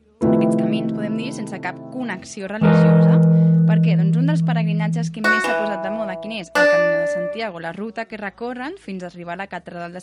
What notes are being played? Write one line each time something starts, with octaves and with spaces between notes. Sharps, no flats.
C3 D#3 F3 A3 E4 B4
E3 G#3 A#4 B4 D#5
F#4
E3
D4